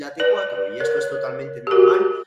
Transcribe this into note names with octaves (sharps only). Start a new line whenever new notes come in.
B4 D5
A#4 C#5
G4
F#4 A#4